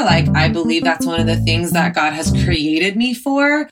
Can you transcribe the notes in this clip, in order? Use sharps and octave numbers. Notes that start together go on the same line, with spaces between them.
F1 F2 D3 G3
G3
A3
A#3
C4
C4
A1 A2 A3
F3
E1 D2 C3 G3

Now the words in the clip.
Like I believe that's one of the things that God has created me for.